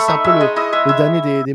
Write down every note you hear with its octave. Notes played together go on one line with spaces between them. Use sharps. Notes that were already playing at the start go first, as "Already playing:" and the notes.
Already playing: A3 B5 C#6
D#4 E5
G#3 E5
G#3 D#5
E4 D#5
G#3 E5
G#3 E5